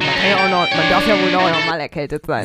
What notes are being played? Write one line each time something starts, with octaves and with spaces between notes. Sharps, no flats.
F#3 D#4
A3 C#4
G5
D4 C#5
E3
A4